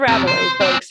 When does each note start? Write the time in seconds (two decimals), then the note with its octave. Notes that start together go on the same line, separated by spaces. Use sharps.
0.08 C3 F3
0.28 C5
0.61 C4 D4